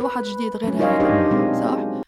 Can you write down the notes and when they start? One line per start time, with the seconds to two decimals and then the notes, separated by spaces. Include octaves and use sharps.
0.01 B4
0.64 F#3 C#4
0.79 D#4 F4 A#4 C#5 D#5 F5
1.00 D4 D#4 G4 C5 D#5
1.31 B2 G#3 C4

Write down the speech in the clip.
واحد جديد غير هيدا. صح؟